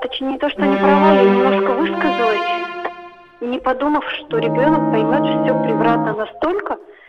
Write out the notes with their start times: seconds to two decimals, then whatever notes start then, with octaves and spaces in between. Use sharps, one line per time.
0.60 G3
1.94 F4
4.31 D#3 E3 A3 C#4 D#4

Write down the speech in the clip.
точнее, не то, что не права, я немножко высказалась не подумав, что ребенок поймет все превратно настолько,